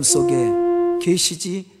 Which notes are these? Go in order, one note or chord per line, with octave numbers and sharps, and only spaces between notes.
F4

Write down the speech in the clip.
속에 계시지